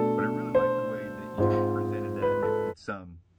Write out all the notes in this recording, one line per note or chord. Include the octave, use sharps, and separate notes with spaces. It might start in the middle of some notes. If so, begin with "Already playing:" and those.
Already playing: B2 A3 D4 A4
C5
G#2 G#3 C4 F4
B4
A4